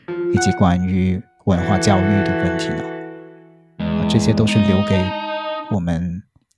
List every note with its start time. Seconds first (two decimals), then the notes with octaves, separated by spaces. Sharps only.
0.08 F3
0.37 F#5
1.53 E3 F#4 A4
3.80 E2 G#3
4.48 D#4
4.93 A5